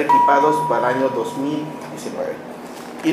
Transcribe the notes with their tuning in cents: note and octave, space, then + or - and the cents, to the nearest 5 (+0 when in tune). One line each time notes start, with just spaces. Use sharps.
B5 -40